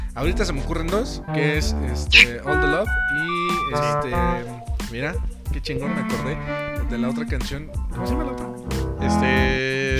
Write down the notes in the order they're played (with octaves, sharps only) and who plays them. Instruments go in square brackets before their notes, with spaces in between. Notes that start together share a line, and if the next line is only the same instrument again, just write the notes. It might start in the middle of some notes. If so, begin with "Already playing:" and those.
[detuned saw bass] D#1
G1
D#3
D2
[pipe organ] F#4
F#5
D6
D3
F3
[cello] F#3 A3
D3
D4
A#3
[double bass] B2
C2 G2
E2 G#3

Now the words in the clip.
ahorita se me ocurren dos, que es este All the Love y este mira, qué chingón me acordé de la otra canción. ¿Cómo se llama la otra? Este.